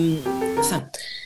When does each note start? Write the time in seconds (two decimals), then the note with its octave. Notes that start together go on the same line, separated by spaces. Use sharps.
0.25 F2 G4
0.41 A4
0.57 D3 A#4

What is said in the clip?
enfin,